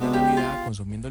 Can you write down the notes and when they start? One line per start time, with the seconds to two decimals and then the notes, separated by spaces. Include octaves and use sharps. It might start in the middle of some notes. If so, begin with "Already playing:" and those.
Already playing: G#3 B3 D4 F#4
0.13 G4
0.37 F4